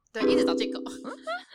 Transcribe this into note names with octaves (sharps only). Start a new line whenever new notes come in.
C4 D4 E4 G4 G#4 B4